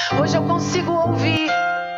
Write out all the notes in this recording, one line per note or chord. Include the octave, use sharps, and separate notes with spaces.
A1 G2 D3 F#4
A1 A2 E3 A#4